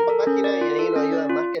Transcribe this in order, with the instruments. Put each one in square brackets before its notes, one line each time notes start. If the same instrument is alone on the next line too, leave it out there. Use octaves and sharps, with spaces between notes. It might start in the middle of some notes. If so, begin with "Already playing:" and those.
Already playing: [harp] A#4
[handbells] A4
C#4
D5
F4
A4
C#4
D5
F4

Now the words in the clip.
página y ahí nos ayudan más que